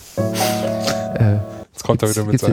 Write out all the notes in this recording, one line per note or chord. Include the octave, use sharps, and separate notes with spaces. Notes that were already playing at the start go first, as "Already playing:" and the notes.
A2 F#3 C#5 E5
D#5 F#5
C#5 E5
C#5 E5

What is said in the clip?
äh, jetzt kommt er wieder mit seinem.